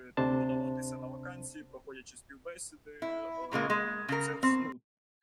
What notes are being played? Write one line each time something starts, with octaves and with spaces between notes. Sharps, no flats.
D2 C3 D4 C5 A5
E4
A#2 C#3 G#3 A#3
G#3
C#3 A#4
C4